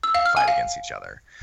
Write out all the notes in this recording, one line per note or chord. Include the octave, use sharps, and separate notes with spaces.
E6
F5
F6
G#5
F5